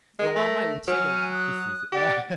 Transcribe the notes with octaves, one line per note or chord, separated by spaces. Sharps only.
G#3 A#4
A3
F#3 G#5 F6
D#6 F#6
G4 D5 F#5 G5